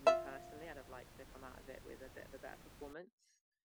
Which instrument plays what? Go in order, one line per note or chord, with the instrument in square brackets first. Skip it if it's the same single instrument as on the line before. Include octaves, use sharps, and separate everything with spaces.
[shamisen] F4 E5